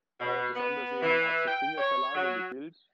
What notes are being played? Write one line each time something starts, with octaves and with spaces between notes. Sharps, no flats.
B2
B3
E3
G5
C#5
F#3